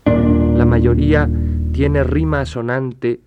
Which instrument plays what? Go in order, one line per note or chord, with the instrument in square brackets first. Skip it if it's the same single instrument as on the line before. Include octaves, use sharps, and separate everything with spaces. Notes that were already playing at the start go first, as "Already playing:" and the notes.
[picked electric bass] D#1 A#2 D4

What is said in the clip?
La mayoría tiene rima asonante